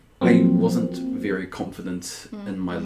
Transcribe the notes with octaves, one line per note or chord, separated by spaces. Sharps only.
F3 F#3 A#3 C4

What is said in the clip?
I wasn't very confident in my Mhm.